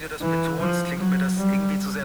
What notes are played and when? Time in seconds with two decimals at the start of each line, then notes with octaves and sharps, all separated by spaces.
0.22 E3
0.60 F3
0.98 F#3
1.37 G3